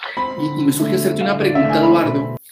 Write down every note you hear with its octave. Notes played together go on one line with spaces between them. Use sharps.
C4 B5
D3
D3
A3
C4
D3 F5
D3 D5
E5
A3
G#5
C4 B5
B2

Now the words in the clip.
Y, me surge hacerte una pregunta, Eduardo,